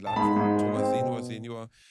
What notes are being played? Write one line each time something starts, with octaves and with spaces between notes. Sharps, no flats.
A5
G#2 B5
G#2
G#3
C4
B2